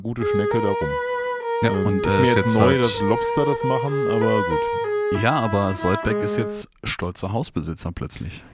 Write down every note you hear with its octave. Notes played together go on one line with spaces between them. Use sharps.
G#4
A#4
B4
A#4
G#4
A#4
B4
A#4
A#4
G#4
B4
A#4
G#4
E4
E4
G#3